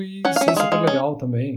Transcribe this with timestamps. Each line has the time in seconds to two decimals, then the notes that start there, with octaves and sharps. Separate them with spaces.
0.25 C#4 F#5
0.36 F5
0.41 C#4
0.48 E5
0.56 G#3 F5
0.72 G#3
0.87 C#4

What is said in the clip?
e ser super legal também.